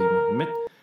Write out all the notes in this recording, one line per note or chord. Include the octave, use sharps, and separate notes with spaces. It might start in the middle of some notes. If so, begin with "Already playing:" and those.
Already playing: A#4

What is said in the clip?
jemanden mit?